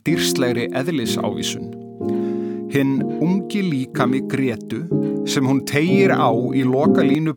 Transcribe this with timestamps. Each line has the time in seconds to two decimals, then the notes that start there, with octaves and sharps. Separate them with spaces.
0.07 F3 C4 F4
1.04 A#2 G3 A#3
2.00 A#2 G#3 C#4 F4
2.97 D#3 A#3 F4 G#4
3.94 D#3 G#3 D#4 G4
4.91 D#3 G#3 C#4 G#4
5.87 C3 D#3 G3 A#3 C#4
6.84 A#2 G3 C4 F4 G#4